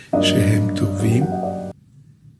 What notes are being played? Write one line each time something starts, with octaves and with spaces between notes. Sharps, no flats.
G2 F#3 A#3 D4 D#5
F#2 F#3 A#3 F#4
G4
F#5
D#5
D5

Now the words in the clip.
שהם טובים,